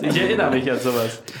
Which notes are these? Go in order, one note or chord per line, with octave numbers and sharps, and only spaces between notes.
F#2 C#3 F#3 B3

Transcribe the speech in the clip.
Ich erinnere mich an sowas.